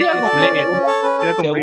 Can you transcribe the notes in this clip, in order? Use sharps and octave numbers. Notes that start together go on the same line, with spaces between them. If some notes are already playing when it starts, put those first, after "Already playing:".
Already playing: D5
F#4
A4
C#4
C#4
C#4
A4 C#5
C#4 B4
A4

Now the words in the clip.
Sí va a cumplir. alguna-